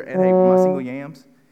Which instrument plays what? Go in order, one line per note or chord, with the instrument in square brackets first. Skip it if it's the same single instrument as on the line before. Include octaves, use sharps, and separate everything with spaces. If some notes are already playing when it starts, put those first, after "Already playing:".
[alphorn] F#3